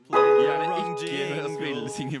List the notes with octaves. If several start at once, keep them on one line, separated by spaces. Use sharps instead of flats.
G#4 B4 D#5 D#6